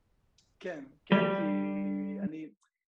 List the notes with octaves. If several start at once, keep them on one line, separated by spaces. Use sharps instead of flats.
G3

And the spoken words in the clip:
כן, כן, כי אני,